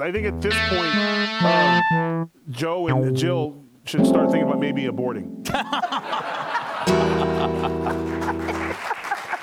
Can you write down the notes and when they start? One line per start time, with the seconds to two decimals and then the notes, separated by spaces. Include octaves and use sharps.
0.17 E2
0.51 A3
0.93 G#3
1.41 F3 A5
1.91 E3
2.88 C3
3.98 F3 G3 A3 C4 C#4
6.87 E2 G3 E4 F#4 A#4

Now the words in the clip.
I think at this point, uh, Joe and Jill should start thinking about maybe aborting.